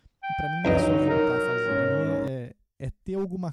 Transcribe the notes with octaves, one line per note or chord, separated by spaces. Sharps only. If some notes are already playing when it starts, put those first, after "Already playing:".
G5
C2 G2 F#3 D#4 D#5
A#4
G#2 C#4